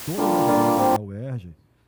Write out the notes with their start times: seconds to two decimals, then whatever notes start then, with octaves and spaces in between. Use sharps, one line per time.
0.18 D3 G3 A#3 F4
0.47 D3 G3 A#3 F4
0.77 F3 C4 G4